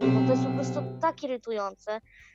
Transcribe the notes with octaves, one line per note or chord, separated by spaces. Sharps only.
B1 C3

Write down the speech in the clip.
No to jest po prostu tak irytujące,